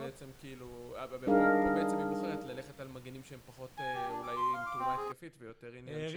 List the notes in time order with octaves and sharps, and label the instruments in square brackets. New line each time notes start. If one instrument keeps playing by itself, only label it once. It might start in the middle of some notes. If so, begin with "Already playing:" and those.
[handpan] G3 D4 D#4 G#4 A#4 F5
[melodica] G#5
G4
D4
D6
C6
F5
D6
C4
G#4